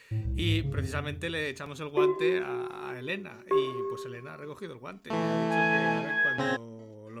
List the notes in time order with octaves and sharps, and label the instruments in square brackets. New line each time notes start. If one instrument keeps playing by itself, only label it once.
[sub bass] A2
C2
G#2
C#3
F2
[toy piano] F#4
G4
[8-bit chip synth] E3 A3
[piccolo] G#5
G#6
[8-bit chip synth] C#3 C4 A#6